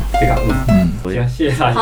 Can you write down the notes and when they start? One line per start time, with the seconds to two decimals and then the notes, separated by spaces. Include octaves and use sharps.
0.14 F5
0.37 C5
0.49 C3
0.68 E5